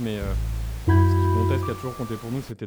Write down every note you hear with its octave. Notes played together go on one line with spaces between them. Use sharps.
A1
F#2 E4 F#4 B5 G6 G#6
D6